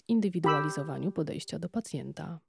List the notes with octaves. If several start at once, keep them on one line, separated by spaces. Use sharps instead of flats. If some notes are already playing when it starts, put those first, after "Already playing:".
G4 B5 E6